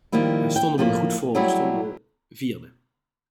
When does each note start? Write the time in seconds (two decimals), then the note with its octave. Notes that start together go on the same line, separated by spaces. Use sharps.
0.12 D#3 F3 G3 A#3 E4
0.56 G5
0.78 A2 F3 A3 A#3
1.35 F#3 G3 A3 E4 G4 G#4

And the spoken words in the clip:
stonden we er goed voor. Stonden we vierde.